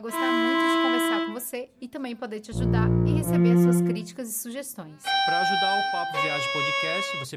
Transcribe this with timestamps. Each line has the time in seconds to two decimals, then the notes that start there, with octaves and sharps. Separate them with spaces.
0.11 E4 C6
2.54 A#1
3.26 F3
5.05 G5
6.14 C#5